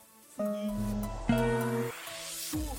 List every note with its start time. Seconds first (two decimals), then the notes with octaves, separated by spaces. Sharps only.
0.39 G#3 D#5
0.78 A2
1.29 B2 A#3 A#4 E5 F#6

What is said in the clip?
四一。说